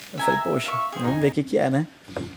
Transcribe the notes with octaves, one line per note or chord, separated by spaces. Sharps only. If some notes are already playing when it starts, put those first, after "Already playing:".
E5 G#5 A#5
E5
E5 F5 C#6
G#4 C5
D#4 G#5